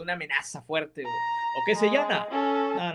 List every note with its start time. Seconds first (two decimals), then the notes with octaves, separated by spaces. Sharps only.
1.05 A#5
1.77 G#3
2.31 C#4 A4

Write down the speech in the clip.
una amenaza fuerte o, o qué sé yo, no. No,